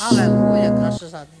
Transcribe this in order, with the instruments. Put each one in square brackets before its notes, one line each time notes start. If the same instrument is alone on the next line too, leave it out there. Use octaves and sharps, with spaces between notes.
[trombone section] C#2 G#3 [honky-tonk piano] B2